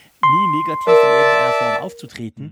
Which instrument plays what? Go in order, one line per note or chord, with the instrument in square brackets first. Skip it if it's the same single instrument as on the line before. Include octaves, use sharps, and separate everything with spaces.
[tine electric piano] C6
[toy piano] A#4 [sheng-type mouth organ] D5 E5 A5